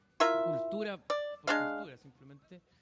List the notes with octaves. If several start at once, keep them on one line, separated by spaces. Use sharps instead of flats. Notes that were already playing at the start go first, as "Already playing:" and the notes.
E4 F4 A#4 E5
D5
G#3 D4 F5